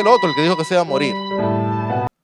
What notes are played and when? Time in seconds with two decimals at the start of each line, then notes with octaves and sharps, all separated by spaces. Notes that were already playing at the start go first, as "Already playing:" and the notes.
Already playing: F#3 B5
0.88 G3 B5
1.31 G3
1.38 A2 A3 A5
1.90 B2 B3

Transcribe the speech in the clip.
el otro, el que dijo que se iba a morir.